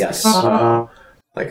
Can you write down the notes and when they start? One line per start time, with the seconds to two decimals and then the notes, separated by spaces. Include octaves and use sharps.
0.25 A3
0.33 F#3
0.42 A#2
0.50 A3
0.59 A#2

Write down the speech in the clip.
Yes. like, oh, like